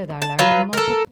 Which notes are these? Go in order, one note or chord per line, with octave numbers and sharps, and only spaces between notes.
A5
F#3 F4 B4
A4 A#4